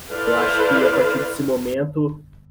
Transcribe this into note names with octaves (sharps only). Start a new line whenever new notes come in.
E4 A4 B4 C5 D5 F5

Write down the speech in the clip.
eu acho que a partir desse momento,